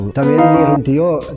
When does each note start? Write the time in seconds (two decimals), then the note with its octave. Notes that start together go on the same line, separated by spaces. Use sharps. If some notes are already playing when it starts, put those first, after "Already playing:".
0.22 B3 B4
0.38 D#3 D#4 F5
0.54 C#4